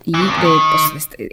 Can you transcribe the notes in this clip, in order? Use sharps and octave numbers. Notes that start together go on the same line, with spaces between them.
E3
C#3
G2
E2
D#3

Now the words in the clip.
y pues, este,